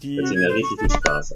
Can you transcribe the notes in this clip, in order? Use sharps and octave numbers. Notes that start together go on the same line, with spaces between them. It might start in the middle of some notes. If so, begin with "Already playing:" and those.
F#4
G#6
C5
C#6
A4
D4
F#6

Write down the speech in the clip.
Hört sich mir die. richtig viel Spaß